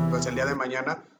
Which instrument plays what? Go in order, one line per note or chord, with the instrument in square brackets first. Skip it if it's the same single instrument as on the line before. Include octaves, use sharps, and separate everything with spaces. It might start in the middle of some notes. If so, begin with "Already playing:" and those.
Already playing: [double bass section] E2 C3 E3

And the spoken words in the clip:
Entonces el día de mañana